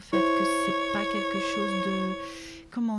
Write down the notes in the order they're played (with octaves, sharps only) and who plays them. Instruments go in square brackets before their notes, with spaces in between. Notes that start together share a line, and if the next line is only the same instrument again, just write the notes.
[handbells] E4 C5 [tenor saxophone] C#5